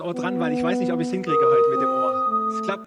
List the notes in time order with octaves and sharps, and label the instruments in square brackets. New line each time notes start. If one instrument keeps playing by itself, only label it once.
[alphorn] B3
[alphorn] A#4 [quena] D#6
[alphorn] C4
A3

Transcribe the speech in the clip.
Ohr dran, weil ich weiß nicht, ob ich es hinkriege heute mit dem Ohr. Es klappt